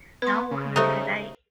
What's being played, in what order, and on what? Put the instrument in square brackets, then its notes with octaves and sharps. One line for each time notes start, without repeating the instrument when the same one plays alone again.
[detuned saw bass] B3 [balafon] B4 C6
[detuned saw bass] C#3
[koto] A3 D#4 [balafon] G4 A4 C5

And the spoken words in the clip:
然后我可能也还在